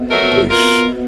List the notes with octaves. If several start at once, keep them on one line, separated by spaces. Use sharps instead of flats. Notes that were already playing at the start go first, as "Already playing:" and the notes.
F3 F#3 A3 B3 A#4
F4 A#4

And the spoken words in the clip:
pois